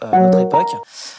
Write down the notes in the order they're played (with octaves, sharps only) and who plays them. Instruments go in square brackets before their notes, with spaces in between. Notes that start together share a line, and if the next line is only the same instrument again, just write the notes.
[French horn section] F#3 [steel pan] F#5
[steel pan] A#4
A#5